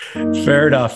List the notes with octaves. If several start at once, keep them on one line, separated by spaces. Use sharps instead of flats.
F#2 A#3 D#4